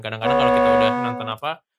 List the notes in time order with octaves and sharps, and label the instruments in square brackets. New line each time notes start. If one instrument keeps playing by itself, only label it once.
[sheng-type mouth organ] B3 [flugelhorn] C#5